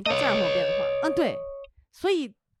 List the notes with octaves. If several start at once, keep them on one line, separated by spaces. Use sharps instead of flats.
C#5 D#5